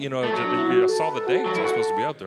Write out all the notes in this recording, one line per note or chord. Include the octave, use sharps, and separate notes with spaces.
A3
F#3
D4
E4
F#4
A4
B4
A4
F#4
A4
F#3
E4
F#4